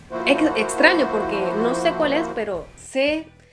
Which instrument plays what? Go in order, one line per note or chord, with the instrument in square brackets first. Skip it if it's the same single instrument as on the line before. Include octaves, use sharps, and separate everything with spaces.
[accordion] F3 A#3 E4 F#4 C5